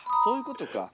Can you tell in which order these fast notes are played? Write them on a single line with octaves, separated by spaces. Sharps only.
B5 D#6 A#5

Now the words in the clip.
そういうことか。